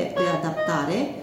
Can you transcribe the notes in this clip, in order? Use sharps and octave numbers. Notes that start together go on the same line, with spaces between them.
C#5
D#5